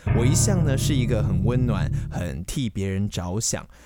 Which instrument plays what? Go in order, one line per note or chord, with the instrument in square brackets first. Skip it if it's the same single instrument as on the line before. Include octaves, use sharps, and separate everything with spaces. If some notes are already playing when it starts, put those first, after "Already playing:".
[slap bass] D1 C#2 A2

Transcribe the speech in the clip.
我一向呢是一个很温暖、很替别人着想